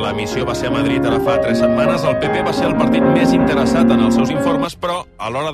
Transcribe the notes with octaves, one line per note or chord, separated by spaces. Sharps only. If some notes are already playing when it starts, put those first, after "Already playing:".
Already playing: D#2 D#3 A#4 C#5
G#4
C#2 F4
D#4
D#4
C#3 C#4
F4
C2 G4
C#5
D#5
A#2
D#5
D#5
G#1 C#5
D#5
G#2 D#3 G#4
G4
C#4
F1 D#4
A#3
C4
C#4
F2 C3 D#3 C4
C4
C2 C#4
A#3
C4
A#2
C4
G1 C4
C#4